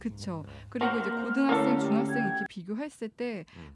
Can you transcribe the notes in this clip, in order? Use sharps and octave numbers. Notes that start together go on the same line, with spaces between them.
A#3 C4 F#4 A#4 C5 F6
D2 A3 A#3 C#4 E4 A4
G4
G5 G#6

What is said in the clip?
그쵸. 네. 그리고 이제 고등학생, 중학생 이렇게 비교했을 때 음.